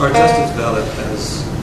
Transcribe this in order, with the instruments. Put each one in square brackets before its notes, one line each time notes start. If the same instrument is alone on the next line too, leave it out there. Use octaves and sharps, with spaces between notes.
[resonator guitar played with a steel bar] A#3